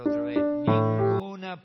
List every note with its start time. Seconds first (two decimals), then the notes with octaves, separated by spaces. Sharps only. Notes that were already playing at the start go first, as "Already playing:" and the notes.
0.06 D4
0.36 D4
0.67 A2
0.98 G4